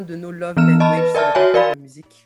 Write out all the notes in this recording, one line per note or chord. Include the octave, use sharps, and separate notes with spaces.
E3 B3 F6 E7
D#5 A5 B5
B4
A#4 D5 E5 A5 F6
F#4 C#5 E5 G#5
A#4 D5 F5 B5